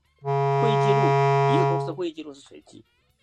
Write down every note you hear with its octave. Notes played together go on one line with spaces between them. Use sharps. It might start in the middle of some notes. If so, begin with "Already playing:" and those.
C#3